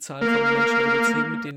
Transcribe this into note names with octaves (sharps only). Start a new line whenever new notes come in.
A#3